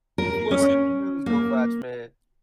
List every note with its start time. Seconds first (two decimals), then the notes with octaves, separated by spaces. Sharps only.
0.18 A#4
0.51 C#4
1.26 A#3